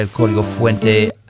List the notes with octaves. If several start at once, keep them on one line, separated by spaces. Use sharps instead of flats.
E4
G2
A3